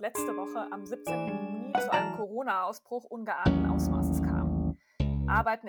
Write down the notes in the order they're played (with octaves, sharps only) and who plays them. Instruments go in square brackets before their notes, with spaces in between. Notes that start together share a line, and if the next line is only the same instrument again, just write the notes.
[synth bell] D4 G#4 [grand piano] C6 E7
[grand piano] E3 C5 [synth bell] D5 E7
[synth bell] G3 G#3 [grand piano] D4 G#5
[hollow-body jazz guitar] B4 F#5
[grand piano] E3 F#3 [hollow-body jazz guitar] D5 A5 A#5 [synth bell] F6
[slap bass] A1 D#2 F#3 C#4
C#2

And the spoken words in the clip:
letzte Woche am 17. Juni zu einem Corona-Ausbruch ungeahnten Ausmaßes kam. Arbeiten